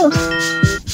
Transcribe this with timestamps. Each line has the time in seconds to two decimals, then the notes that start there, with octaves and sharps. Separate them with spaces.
0.10 E3 E4 F6
0.31 A#6 E7 G7
0.50 F6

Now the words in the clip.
hein.